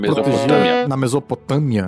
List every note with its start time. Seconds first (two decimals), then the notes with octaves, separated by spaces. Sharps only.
0.10 C#3
0.47 B3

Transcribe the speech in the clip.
pra proteger Mesopotâmia. na Mesopotâmia.